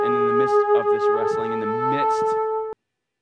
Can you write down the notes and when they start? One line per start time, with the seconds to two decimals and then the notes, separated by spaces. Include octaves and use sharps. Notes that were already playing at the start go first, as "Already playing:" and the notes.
Already playing: G#4
1.15 A4